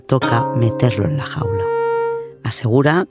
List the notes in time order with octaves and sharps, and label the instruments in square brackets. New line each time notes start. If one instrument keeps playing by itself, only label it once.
[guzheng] C#3 D#4 [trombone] C5
[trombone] A#4